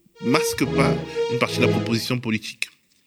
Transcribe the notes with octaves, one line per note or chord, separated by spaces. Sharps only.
A#4
D#2 C#3 E3 G#4
A#4
G#2 E3 G#4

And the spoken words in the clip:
masque pas une partie de la proposition politique?